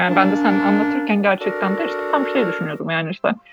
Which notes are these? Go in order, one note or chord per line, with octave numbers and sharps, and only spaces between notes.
A#3 C#4 D4
D4 F#4 A4 A#4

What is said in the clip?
Yani ben de sen anlatırken gerçekten de işte tam şey düşünüyordum yani işte